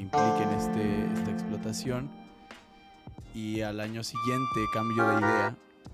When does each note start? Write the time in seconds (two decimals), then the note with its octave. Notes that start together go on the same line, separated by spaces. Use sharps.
0.13 D3 F3 A3 C5
4.15 D6
4.98 C#4 F4 G4
5.22 F4 G4 B4 A#5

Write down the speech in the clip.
impliquen este, esta explotación, y al año siguiente cambio de idea